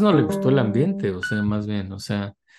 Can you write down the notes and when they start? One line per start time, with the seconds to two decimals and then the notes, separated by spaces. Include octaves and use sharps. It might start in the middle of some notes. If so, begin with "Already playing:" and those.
0.13 D#3
0.29 G3
1.23 F#6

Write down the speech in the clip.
no le gustó el ambiente, o sea, más bien, o sea,